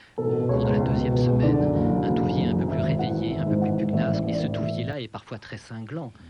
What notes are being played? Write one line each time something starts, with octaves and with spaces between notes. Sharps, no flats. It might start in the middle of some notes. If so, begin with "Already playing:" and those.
B2 A4
B2
C#2 C#5
C#2
C#2
B2
B2
C#2
D3 D5
F#2
F#1
F#2
F#1
F#2
F#1
F#2
G#1 E5
G#1
E3 F#5
E3
G#1 E5
G#2
E3 F#5
G#2
A1 E5
E3
D5
A1
D5
A1
A1 E5